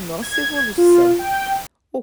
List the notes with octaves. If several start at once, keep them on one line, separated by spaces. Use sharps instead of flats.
G#6
F4
G5